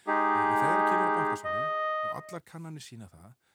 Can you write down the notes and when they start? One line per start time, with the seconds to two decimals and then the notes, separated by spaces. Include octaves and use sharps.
0.07 G#3 D#4 G4 G#4
1.44 D#5